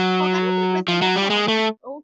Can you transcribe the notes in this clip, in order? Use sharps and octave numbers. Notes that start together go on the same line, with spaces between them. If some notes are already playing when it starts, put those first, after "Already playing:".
Already playing: F#3
F3
F#3
G3
G#3
A3